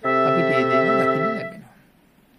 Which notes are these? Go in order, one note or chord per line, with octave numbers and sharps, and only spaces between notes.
C3 A4 E5